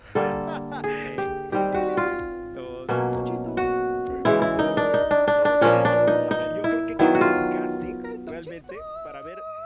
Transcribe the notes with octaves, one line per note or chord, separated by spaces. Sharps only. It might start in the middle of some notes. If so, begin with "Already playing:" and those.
D3 G3 A#3 A4
G#4
G4
D#3 G3 C4 G4
F#4
F4
B2 F#3 A#3 C#4
F#4
C#3 E3 G#3 E4
E4
D#4
D4
D#4
D4
D4
D4
A#2 F3 A#3 C#4
D4
D#4
D#4
E4
D#3 F#3 B3 E4
F#4
F4